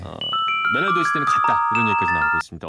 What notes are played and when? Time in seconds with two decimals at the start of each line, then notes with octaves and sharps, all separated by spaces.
0.21 F#7
0.33 E6
0.48 D7
0.65 F6
0.88 D6
1.05 G#6
1.27 D#6
1.44 A#5
1.75 E7
1.91 A#5
2.08 A6
2.22 F6